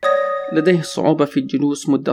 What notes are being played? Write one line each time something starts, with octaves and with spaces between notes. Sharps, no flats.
C#5 D5 F#5 D#6 G#6 A#6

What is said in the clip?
لديه صعوبة في الجلوس مدة